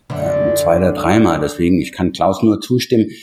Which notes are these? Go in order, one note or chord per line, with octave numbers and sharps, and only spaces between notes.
F#2 D3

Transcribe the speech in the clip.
ähm, zwei oder dreimal. Deswegen, ich kann Klaus nur zustimmen.